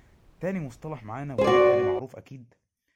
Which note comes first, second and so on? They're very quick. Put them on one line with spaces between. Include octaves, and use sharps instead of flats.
C5 G#4 D5 F#4